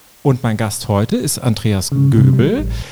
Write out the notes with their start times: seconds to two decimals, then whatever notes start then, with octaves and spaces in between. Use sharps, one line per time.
1.92 C#3
2.13 C3
2.33 G3
2.58 A1